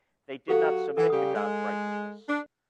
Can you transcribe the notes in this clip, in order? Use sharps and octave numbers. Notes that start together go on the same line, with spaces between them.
F#3 F#4 G4 A4 F5
E3 A4 F#5
C#3 G3 G4 F5 D#6
G#3
D4